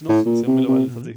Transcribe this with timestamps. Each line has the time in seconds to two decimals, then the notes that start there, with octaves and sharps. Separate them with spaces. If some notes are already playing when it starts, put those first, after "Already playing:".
0.09 A2
0.26 A#2
0.47 C3
0.68 C3